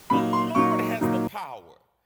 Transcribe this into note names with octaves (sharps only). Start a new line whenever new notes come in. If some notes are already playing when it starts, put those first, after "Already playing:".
A#2 F#3 A#3 D#4 B5
C6
A#2 F#3 A#3 D#4 C#6
A#2 F#3 A#3 D#4